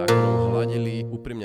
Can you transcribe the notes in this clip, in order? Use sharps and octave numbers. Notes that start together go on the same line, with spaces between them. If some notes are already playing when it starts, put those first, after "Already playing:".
Already playing: F3
A#2